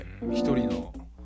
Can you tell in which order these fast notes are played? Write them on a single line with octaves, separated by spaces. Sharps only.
A#3 F3 D4 B3